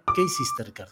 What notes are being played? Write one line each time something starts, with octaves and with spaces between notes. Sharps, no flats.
D6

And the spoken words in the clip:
¿Qué hiciste, Ricardo?